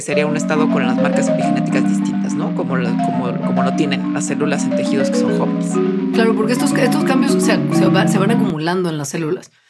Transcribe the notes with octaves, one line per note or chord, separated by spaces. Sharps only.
F#3 D5
A#3 C#4
F#3
A#3 C#4
F#3 E5
A3 C4
F#3 C5
A3 C4 C#5
E3 D#5
G3 A#3 D4 F5
E3
G3 A#3 D4
G3
B3 D4
G3
B3 D4
F3
G#3 C4
F3
G#3 C4
D#3 F5
F#3 B3
D#3
F#3 B3
F#3 F5
B3 D4
F#3
B3 D4
F#3
A3 C4
F#3
A3 C4
G3 D5
A#3 D4
G3 C#5
A#3 D4 B4
F3 G#4
G#3 C#4
F3
G#3 C#4 F#4
G3 G4
C4
G3 F#4
C4
D#3
G#3 C#4
D#3 D#4
G#3 C#4
F#3 F4
A#3 D4
F#3 F#4
A#3 D4 D#4
D3
F3 A3 E4
D3 D#4
F3 A3
D3
G3 C4